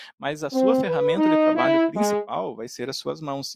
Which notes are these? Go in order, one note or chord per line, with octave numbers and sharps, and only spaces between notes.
C4
B4
D#4
E4
G#3